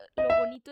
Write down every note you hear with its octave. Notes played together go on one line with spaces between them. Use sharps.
D#5
E5